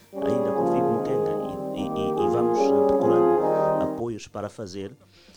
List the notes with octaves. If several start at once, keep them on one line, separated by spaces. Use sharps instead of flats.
G3 C#4 G#4
C#3 F3 A#3 F4 G#4
D#3 G#3 C4 D#4 G#4
D#3 G3 C4
D#3 A#3 D#4 G4
F3 A#3 F4 G#4
G3 C#4 G#4
F3 C4 F4 G#4
D#3 G3 C4 D#4